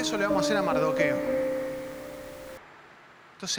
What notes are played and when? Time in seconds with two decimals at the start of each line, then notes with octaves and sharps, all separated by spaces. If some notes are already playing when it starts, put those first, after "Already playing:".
Already playing: D#4 D#5
0.29 D4 D5
0.71 C4 C5
0.99 D4 D5
1.26 C4 C5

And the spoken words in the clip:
eso le vamos a hacer a Mardoqueo. Entonces